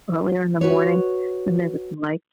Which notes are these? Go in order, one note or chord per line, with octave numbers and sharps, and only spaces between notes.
F#4 B4 C#5